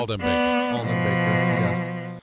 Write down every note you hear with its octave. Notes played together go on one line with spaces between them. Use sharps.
B3 D5
B2 F3